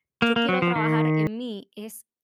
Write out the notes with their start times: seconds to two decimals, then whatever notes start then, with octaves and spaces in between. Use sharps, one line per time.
0.22 A#3
0.36 A#3
0.49 F#3
0.62 F3
0.75 D#3